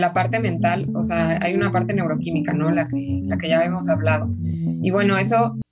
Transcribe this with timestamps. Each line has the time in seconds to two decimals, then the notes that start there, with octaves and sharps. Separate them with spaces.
0.15 A#2
0.30 B3
0.44 A#2
0.59 G#3
0.74 C#3
0.88 A3
1.02 E2
1.18 E3
1.32 G3
1.47 F4
1.61 A#2
1.76 A3
1.90 D3
2.05 B3
2.20 F3
2.34 D4
2.49 F3
2.63 D4
2.78 B2
2.93 C#4
3.08 F#2
3.22 G3
3.36 F3
3.50 B3
3.65 F3
3.80 C#4
3.95 G#2
4.09 A#3
4.24 F#2
4.38 E3
4.53 E3
4.67 B3
4.82 A#2
4.97 A#3
5.11 C3
5.26 A3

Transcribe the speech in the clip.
la parte mental, o sea, hay una parte neuroquímica, ¿no? La que, la que ya habíamos hablado. Y bueno, eso